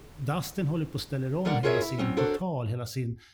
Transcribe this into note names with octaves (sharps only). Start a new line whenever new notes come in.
D#2 D3 G3 A#4 D5 F#5
F4 F#4 G#4 A#4 C#5 E5
E4
F#3 C4 C#4
D4 F#4 A4 A#4 C5 C#5